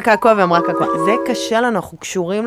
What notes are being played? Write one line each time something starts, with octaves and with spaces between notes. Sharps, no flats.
A#5
B5
C6
C#6
E4 G4 A#4 C#5 D6
D#6
D#6
D6
C#6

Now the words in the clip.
קעקוע ואמרה קעקוע. זה קשה לנו, אנחנו קשורים